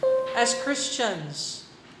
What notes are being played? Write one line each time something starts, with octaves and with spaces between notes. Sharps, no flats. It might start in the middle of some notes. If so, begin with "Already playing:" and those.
C5